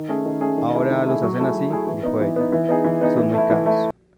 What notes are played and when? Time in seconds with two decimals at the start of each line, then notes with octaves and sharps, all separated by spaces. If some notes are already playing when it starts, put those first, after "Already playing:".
Already playing: D#3
0.09 A3 C#4 G#4
0.25 D#3
0.41 A3 C#4 G#4
0.57 D#3
0.73 A3 E4 G#4
0.90 D#3
1.06 A3 E4 G#4
1.22 F#3
1.39 A3 E4 G#4
1.54 F#3
1.71 A3 E4 G#4
1.87 E3
2.03 B3 D#4
2.20 E3
2.36 B3 D#4
2.52 E3
2.69 B3 D#4 G#4
2.84 E3
3.01 B3 D#4 G#4
3.17 E3
3.34 A3 E4
3.50 E3
3.66 A3 E4